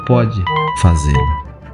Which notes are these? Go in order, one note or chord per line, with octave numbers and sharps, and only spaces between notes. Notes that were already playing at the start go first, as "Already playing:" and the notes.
Already playing: D#6
F3
D#3 B5
C6
B5
D3 B5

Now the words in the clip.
pode fazê-lo.